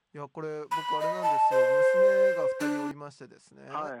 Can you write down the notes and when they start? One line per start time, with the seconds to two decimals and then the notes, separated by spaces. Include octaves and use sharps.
0.71 B5
1.00 D#5
1.23 A5
1.51 C5
2.60 D4